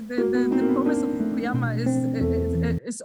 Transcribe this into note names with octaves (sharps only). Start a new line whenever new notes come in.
A#3 F#4
B3
C4 D#4
A#3
B3
A#3 D4
A3
B2
C4
E2 A3
E3